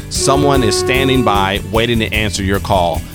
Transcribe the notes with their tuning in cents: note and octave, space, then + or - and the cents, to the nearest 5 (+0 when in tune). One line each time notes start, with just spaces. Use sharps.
F#4 -15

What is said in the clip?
Someone is standing by waiting to answer your call.